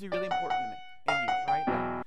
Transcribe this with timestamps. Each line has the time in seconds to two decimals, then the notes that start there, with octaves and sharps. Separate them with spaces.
0.12 D5
0.31 F#5
0.50 F#5
1.08 F5
1.28 F#5
1.48 G5
1.67 E2 B2 F#3